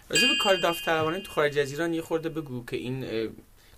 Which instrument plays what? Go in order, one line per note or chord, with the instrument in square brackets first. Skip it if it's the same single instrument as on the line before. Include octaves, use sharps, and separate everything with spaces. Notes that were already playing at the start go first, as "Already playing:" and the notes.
[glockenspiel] G#6 D#7 F7 G7